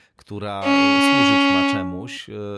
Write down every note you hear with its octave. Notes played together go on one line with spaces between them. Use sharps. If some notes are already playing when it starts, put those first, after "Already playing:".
C#4